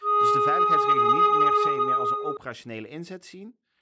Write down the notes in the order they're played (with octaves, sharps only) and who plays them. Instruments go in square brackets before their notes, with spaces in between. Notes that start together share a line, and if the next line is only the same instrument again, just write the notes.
[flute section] G#4 D#6